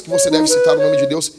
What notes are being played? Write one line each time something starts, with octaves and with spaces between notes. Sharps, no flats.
C#5
D#4
B4
C#5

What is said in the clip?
que você deve citar o nome de Deus,